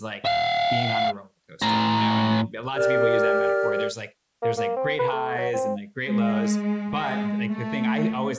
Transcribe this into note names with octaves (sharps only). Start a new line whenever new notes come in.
E5 F5
A2 A#5
G4 A#4 D5 F6
A#3
A#3
C4
B4
A3
F#3
C4
G#3
G#3
A3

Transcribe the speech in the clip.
like being on a roller coaster, you know, and lots of people use that metaphor. There's like, there's like great highs and like great lows. But like the thing I always